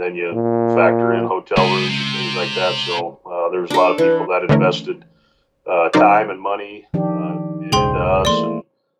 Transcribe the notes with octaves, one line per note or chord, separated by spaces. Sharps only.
A#2
C#3 G#3 B3 G#4
C3
D4 A4
E3 B4
D3 E3 A3 C#4 A#4
C#3 F#3 D#4 A#4 C5 D5
D#3 F3 D4 G4
E1 B1 C#3 G#3 G#4 C5 G5 C6
E3 A3 A#3 D5 C6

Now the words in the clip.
then you factor in hotel rooms and things like that. So uh, a lot of people that invested uh, time and money uh, into us, and